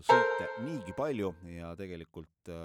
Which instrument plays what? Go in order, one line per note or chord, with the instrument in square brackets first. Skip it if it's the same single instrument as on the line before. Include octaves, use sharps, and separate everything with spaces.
[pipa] A4 A#4 C5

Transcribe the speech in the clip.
sõite niigi palju ja tegelikult